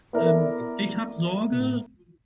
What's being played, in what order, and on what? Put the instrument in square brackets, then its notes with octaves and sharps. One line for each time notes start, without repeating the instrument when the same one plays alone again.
[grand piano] B3 E4 A4 A#4 D5 E5